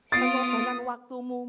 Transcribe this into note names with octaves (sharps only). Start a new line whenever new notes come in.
B3 F4 D#6 A6 C7 D7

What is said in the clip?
pengorbanan waktumu.